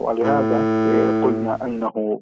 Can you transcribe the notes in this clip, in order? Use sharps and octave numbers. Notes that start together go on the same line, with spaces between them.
A2